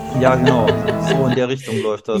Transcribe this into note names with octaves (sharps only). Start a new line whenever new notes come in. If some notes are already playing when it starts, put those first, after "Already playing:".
Already playing: D#2 A3 G5
E2
D#5
E2
E5
A3
A2 D#5
G#3
E5
E3
G#5
C#4